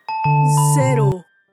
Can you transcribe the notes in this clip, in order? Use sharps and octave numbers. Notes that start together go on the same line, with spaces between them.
A5
D3 A5
B5
B2
C#3